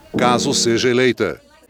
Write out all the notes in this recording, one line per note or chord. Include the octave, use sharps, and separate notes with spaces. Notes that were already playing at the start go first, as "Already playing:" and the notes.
D#3 F#3 A3